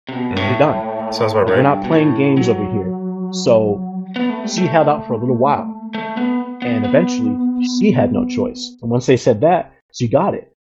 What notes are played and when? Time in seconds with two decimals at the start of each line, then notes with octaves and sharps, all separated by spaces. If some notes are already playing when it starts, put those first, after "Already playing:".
0.09 C3
0.13 B2
0.32 G2
0.36 A2
1.48 G2
1.84 B2
1.92 A2
2.37 F#3
4.16 B3
4.30 A3
4.44 G3
4.58 A3
5.95 A3
6.17 B3
6.62 B3
6.84 B3